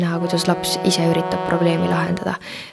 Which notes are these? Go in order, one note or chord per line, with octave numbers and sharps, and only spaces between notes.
E3 F#3